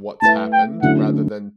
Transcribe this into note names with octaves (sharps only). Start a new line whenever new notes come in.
A3 E4 B4 E5 A5
G5
D3 F#3 A3 C#4 E4 F#5